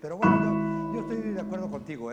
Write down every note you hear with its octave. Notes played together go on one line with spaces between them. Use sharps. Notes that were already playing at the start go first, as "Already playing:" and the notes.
G#1 E4 B5 C#6 F#6 E7